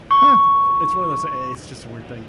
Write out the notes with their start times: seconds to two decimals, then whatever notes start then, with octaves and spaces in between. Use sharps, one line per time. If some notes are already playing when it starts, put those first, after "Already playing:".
0.11 C#6